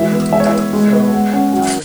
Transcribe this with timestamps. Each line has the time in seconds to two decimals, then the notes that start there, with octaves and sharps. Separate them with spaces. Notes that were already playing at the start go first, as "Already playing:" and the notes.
Already playing: E3 G#3 E4 F#4 E5
0.12 B3
0.33 G#3 E5
0.40 C#5
0.47 E4 E5
0.53 B3
0.73 G#3
0.93 B3
1.13 G#3 F#5
1.33 C#4 F#5
1.53 F#3 F#5